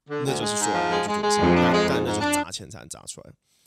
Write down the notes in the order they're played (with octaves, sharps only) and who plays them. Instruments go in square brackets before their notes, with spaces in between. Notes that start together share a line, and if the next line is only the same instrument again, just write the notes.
[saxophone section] D3
D2
G#3
G#2
F3
G#3
G#3
G#3
[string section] F2 F3 [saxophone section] G#2
[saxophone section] D4
G#3
G#2
G#2
D4